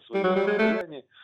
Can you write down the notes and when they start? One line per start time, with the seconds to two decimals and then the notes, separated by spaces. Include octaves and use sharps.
0.14 G3
0.24 F#3
0.36 G3
0.47 G#3
0.59 A3